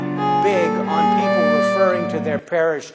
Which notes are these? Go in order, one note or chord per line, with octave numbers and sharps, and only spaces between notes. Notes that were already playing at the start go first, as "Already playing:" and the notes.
Already playing: C#3 F#3 B3 D4 F4
G#4
A#2 G3 A#3 A4
G#4
D5
A2 F#3 A#3